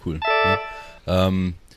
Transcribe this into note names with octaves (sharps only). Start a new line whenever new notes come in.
A4 D5 E5 A5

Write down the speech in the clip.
cool. Ja. Ähm,